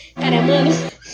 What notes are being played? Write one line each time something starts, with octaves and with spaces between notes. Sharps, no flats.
E3 B3 E4 F4 G4 C#5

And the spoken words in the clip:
Cara, mano,